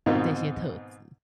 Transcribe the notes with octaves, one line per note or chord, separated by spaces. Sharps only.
G#2 B2 D#3 C4 D#4 F4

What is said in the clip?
这些特质。